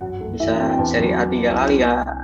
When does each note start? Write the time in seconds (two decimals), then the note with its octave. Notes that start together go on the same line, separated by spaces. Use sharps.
0.01 F#2 F#5
0.21 A3
0.40 E3 E5
0.59 C4 G5
0.69 G5
0.78 E2 A5
0.98 F#3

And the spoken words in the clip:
Bisa seri A tiga kali ya